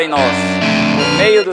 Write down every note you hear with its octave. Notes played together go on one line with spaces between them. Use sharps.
F#2 D4
B1 F2 D3 A3 E5
C4 B4 F6